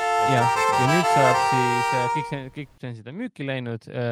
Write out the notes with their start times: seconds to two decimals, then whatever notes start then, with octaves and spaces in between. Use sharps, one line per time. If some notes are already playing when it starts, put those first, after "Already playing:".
Already playing: F4 A4
0.36 A4
0.40 G4 A#4
0.56 A4 C5
0.66 A4
0.72 G4 A#4
0.87 E4 G4
1.03 F4 A4
1.23 C5
1.34 G4 A#4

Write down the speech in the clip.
ja, ja nüüd saab siis kõik see, kõik seansid on müüki läinud